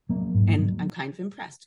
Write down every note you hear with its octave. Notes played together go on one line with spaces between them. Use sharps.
F#3 A#3
G#2
F#3 A#3